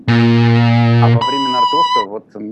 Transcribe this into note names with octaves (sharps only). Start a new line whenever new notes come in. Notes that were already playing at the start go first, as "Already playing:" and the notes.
A#2
B5